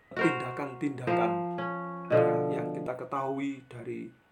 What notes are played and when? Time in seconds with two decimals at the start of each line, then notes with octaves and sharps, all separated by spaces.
0.16 F#4 A#4 C5
1.07 F3 A#4 C5
1.58 C#4
2.10 B2 D3 F3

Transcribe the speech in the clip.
tindakan-tindakan ya yang kita ketahui dari